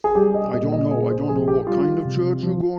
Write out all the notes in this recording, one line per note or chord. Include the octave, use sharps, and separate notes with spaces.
G#4
G3 G4
D#5
A#2 D#5
D#5
C#3 G#4
C5
F3 G#4
G4
G3 F4
C3
F3